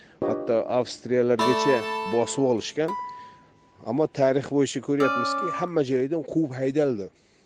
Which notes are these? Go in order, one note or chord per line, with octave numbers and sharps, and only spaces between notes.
D4 F4 G4 B4 C#5 D#5
A3 A4 D5 A5 B5
B5
C#4 D5 E6 F6 D#7